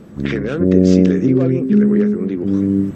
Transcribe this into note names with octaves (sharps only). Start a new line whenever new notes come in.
C#2
F#2
C3
G#3
G2